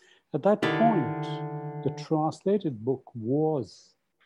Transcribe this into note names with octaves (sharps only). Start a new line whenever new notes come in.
D3 D#3 E4 G4 A4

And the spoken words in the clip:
At that point, the translated book was